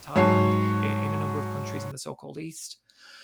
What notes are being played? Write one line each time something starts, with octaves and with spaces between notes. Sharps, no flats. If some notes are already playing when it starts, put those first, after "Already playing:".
G#2 F#3 C#5 A5 C7